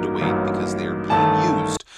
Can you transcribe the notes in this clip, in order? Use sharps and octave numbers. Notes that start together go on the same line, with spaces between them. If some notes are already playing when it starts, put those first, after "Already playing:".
Already playing: A1 G2 F#3 A#3 D#4
A1 G2 F#3 A#3 D#4
A1 G2 D#3 A3 A5